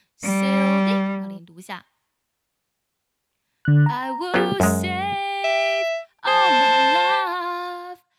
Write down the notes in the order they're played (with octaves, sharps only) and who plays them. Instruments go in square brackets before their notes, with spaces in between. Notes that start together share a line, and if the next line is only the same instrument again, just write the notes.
[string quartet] G3
[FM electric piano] D3 F#6
A#5
[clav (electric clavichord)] F#3 B3 C#4 F4 G4 A4
F#2 G#3
[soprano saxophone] E5
[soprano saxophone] C5 [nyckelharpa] A5